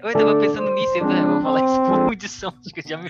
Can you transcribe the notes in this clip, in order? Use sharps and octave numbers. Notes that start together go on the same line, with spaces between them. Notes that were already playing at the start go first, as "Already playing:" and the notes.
D3 A3 D4 A4 D5
C5
F3 G#3 C4 D4
C4
F3 G#3 D4 A4